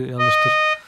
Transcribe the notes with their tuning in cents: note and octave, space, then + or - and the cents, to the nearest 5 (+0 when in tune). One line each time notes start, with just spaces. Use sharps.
D#5 -15